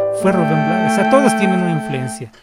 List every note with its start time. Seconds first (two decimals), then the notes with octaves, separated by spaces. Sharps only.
0.22 A3 G5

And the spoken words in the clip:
fue Rubén Blades. O sea, todos tienen una influencia.